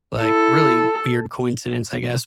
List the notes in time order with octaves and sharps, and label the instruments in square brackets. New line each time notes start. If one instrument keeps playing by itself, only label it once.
[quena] E4 [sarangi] A4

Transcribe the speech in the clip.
Like really weird coincidence, I guess.